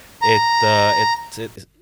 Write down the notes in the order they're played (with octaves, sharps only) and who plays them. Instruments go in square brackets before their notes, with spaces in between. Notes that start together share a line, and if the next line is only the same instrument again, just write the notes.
[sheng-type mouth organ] A#5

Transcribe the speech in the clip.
et, et see